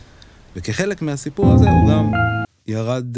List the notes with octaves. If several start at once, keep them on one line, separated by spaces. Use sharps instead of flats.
E2 G2 A#2 F3 C4
A1 E2 G#5
A2
F5 F6